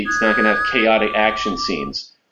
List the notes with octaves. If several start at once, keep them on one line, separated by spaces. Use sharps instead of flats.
D#6 F#6 G#6
D6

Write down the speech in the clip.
it's not going to have chaotic action scenes,